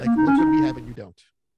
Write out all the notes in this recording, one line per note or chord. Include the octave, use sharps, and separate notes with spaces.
A#3
D#4
C#4
D#4